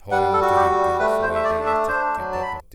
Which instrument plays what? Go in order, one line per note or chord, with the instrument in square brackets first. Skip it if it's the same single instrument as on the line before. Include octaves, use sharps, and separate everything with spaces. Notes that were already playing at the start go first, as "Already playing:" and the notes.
[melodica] G3 F#5
A4
F#4
G4
G3
A3 B4
C5
A3
E5
D5
D4
E5
D4 C5
F#3
A5
B5